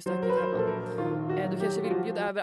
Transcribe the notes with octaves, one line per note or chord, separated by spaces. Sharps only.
F#3 C5
A#4
B4
C5
A#1
A4
A#4
D#3 F4
F#4
F#3
G4
F4
F3 F#4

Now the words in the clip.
stökigt hemma. Eh, Du kanske vill bjuda över